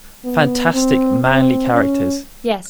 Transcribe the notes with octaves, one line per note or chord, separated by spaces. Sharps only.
B3
C4
C4
C#4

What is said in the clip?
Fantastic manly characters, Yes.